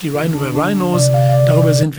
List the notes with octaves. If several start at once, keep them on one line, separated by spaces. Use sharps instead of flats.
D3 F4
D3 D4
D3 D4
D3
C3 D5
C3 F5
F5
D3 D5
D3